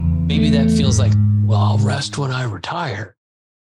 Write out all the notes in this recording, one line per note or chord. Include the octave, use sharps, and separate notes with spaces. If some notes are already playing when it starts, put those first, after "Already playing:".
Already playing: E2 C#3
A#3
A3
G#2